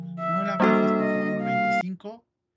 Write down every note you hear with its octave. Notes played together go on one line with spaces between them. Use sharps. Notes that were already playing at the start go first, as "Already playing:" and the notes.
Already playing: D3 F3
E5
G3 A#3 D4 F#4 A4 E5
D#5
F5